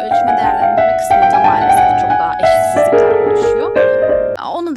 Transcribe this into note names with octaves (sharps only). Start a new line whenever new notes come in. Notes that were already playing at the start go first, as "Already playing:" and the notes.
Already playing: E5 F#5
F5 G5
F#5 G#5
G5 A5
F5 G5
E5 F#5
F5 G5
G5
G#5
G5 A5
F#5
G5
F#5 G#5
F#5 G#5
E5 F#5
D5 E5
G#4 A#4
A4
G#4
G#4 A#4
C5 D5
D#5
C5 D5